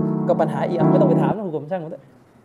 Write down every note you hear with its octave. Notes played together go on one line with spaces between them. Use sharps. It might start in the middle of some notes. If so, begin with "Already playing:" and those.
Already playing: D#3 F#3 A3 E4
D#3 F#3 A3 C#4 E4